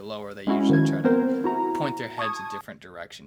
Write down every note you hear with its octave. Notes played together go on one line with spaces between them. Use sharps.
G#3 C#4 E4 F#4
D#3 F3 G#6
B3 C4 A#4 C5
E4 F#4 A#5
A5 C#6 D#6 G#6